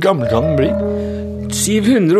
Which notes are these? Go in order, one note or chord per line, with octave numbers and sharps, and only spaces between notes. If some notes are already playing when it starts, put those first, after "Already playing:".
D5
E2 D#5
D#5
B2 G#3 D5
G#4
E2
B2 G#3